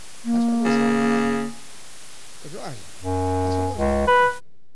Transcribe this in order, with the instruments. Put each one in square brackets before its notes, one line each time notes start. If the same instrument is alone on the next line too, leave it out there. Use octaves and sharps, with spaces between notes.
[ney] A#3
[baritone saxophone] C#3
[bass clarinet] F#2
C#2
B4